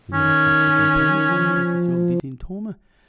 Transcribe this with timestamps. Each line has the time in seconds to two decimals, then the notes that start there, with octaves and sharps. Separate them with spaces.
0.13 D#3 C#4
1.30 F3